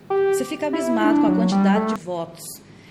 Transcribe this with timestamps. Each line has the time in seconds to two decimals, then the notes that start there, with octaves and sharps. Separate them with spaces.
0.10 G4
0.73 E4
1.00 E4
1.04 D4
1.28 F#3
1.52 G3
1.75 A3